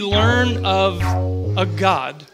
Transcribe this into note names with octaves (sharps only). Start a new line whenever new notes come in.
F#2
G#2
F#2
F#2
G#2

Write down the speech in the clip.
learn of a God